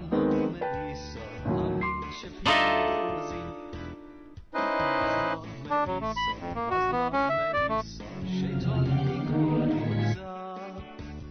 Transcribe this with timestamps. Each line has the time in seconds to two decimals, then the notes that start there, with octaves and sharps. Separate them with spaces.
0.11 D#3 G#3 B3 C4 D#4
0.61 B4 G5 A5
1.45 A1 D#2 F#3
1.81 C6 D6 C7
2.45 D4 D#4 F4 A4 D#5 E5
4.54 C#4 D#4 E4 B4 C5 D#5
5.70 D4
5.87 F#3
6.01 A3
6.16 B5
6.40 F2
6.55 A#3
6.70 F#4
6.92 B3
7.13 C#4
7.29 E5
7.53 D5
7.69 A3
8.06 C#3 F#3
8.42 E2 C3 F3 F6
8.78 C#3 G4 F#5 D6 G6 C7
9.13 D3 D#3 A#3 B3 D#4
9.71 A2 G#3 F4 G#6 B6 C#7